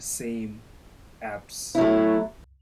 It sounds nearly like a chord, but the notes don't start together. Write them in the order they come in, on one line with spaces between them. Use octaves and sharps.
E4 F#3 A3